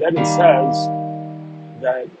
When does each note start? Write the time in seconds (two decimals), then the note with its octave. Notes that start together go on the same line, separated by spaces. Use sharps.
0.16 D#3 G3 A#3